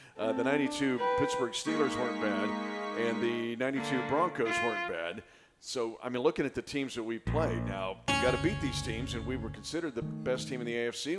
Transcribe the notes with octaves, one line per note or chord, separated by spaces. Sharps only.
C4 A4
D4
B4 G5
G#3 A#3 D#4 C#6 B6
D3 A#3
F4
A#1
E2 A2 C#4
G1 D2 C#3
D#3 A3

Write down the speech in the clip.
Uh, the 92 Pittsburgh Steelers weren't bad, and the 92 Broncos weren't bad. So, I mean, looking at the teams that we played, now we got to beat these teams, and we were considered the best team in the AFC.